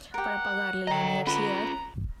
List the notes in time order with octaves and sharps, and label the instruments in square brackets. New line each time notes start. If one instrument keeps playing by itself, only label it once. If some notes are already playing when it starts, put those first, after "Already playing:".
[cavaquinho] G4 A#4 [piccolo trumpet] F#5
[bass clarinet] D3 [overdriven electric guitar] D#5 G5 [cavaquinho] A#5
[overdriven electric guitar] C#4 F4 [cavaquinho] B4 B5 [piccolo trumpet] A#5